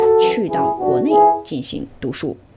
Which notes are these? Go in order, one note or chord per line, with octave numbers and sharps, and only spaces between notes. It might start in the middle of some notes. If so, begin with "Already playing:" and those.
Already playing: F#4 A4
F#2 E3
F#2 C#3 E3 E4 G#4
E2 B2 D4 F#4
G#2 E3 E4 G#4